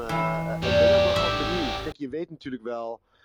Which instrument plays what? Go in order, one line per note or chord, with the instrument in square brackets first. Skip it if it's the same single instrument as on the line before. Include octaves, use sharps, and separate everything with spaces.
[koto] E3
[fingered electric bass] E2 G#2 A#3 [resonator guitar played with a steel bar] G3 [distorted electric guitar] C#4 G4
[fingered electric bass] A1 [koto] E5